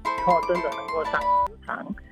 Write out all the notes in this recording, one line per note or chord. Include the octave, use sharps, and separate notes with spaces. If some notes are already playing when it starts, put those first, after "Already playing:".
E4 A4 C5 C6
B5
C6
D6
E4 A4 C5 C6
D6
C6
E4 B4 D5 A5
B5